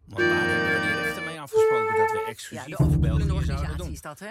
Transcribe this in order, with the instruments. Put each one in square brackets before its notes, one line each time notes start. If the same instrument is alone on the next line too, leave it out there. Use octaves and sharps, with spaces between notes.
[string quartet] F2 D#3 A#3 [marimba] F4 [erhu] D5 [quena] G6
[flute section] A4
[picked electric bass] E1 C#2 D3 E3